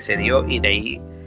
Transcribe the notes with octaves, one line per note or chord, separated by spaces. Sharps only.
D#2 C3 F3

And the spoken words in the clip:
se dio y de ahí